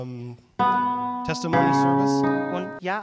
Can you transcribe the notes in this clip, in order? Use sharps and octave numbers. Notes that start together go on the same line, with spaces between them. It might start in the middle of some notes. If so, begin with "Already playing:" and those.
B3
C#3
D#4